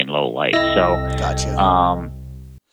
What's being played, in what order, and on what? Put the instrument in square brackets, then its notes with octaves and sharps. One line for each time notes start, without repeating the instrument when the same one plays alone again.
[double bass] C2 [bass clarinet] F2 [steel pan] E4 [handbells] D#5 E6 A#6